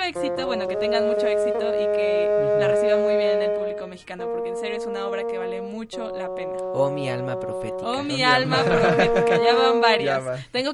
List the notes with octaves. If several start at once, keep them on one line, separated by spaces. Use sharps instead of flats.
F3
F3
F#3
F#3
G#3
G#3
A#3
G#3
A#3
F#3
A#3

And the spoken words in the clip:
éxito, bueno, que tengan mucho éxito y que la reciban muy bien en el público mexicano. Porque en serio es una obra que vale mucho la pena. Oh, mi alma profética. Oh, mi alma profética, ya van varias. Ya va. Tengo